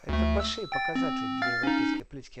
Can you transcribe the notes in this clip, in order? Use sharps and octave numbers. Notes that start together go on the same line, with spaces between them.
D2 A3
E6
G5 A6
C4
F5 F6 A6
C#4 D#4